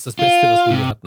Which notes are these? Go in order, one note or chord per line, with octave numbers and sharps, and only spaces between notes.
F4
C3